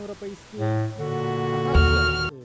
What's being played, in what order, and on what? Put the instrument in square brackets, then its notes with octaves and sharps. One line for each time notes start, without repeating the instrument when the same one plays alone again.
[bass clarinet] A2
[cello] A#2 F#4 [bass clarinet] D3
[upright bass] D#2 [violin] F6